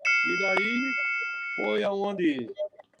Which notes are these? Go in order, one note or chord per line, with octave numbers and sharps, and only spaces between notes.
F6 C7 C#7 E7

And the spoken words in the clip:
E daí foi aonde